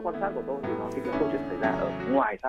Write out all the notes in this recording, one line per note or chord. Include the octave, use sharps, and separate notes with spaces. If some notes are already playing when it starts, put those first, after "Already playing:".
Already playing: A3
E3 B3 E4
A2 F#3 A3 B3 E4 G4
B3
E2 D3 A3 C#4 E4
E2 C#3 F#3 A3 C#4 E4
C#4
F#4